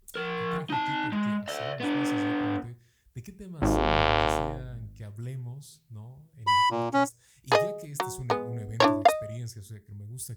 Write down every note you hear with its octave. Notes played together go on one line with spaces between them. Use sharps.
F3 A#4
D#4 A5
G#3
D5 E5
B3 D4
G#1 D#2
B5
A#2
C#4
G#4 B4 D#5
F#3
G#3 B3
D4 E4 C#5
D#5 F5